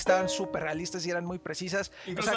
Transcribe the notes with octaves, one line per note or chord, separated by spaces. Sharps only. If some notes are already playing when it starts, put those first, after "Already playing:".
D#4 C#5